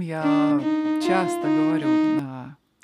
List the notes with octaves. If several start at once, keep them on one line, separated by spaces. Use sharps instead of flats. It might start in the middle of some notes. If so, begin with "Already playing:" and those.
D4
D#4
F4
D#4
D#4